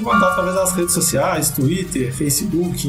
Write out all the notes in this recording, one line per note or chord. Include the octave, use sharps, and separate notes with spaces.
C#6 D6 F6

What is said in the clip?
mandar através das redes sociais, Twitter, Facebook,